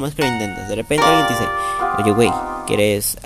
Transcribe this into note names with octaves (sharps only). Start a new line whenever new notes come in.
F#5 A#5
F4 G4 A#4 D5 G5
B3 F4 G4
B3 C4 D#4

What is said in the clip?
más que lo intentas. De repente alguien te dice, oye, güey, ¿quieres,